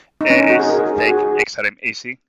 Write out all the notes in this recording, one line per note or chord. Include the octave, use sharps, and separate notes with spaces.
D#4
C#4
D#4
F#4
G#4
A#4
G#4
G#4
F#4
G#4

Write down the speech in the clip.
eh, es Fake XRM Easy.